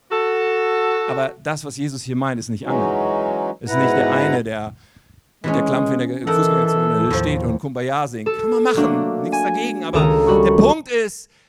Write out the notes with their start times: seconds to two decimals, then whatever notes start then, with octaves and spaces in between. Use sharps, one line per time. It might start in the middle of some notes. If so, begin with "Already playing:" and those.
0.12 F#4 A4
2.64 E3 F#3 G#3 C#4 D#4 F#4
3.68 G#2 B2 E4 B4 F#5 A#5
5.44 E3 G#3 A3 C#4
6.27 E3 D#4 A4 A#4 F#5
6.66 A4
7.10 D#2 A2 F3
8.26 A4
8.76 F#3 A3 A#3 D4
9.32 G#5
9.93 C#2 D#3 A4 A#4 A#5 D#6
10.27 G3 F#4 C#6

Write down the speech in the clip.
Aber das, was Jesus hier meint, ist nicht Angeln. Es ist nicht der eine, der mit der Klampfe in der Fußgängerzone steht und Kumbaya singt. Kann man machen, nichts dagegen. Aber der Punkt ist,